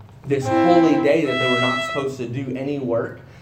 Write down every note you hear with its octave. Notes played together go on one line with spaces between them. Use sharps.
C4 E4
E5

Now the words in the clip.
this holy day that they were not supposed to do any work.